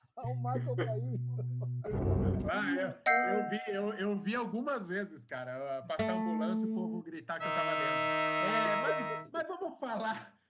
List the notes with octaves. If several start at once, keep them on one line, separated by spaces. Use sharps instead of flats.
B2
G1 C2 F#2
D#5 F#5 E6 G6 C7
A3
D#3 D#4 E5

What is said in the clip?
o Michael tá aí. Ah, eu, eu, vi, eu, eu, vi algumas vezes, cara, passar ambulância e o povo gritar que eu estava dentro. É, mas, mas vamos falar.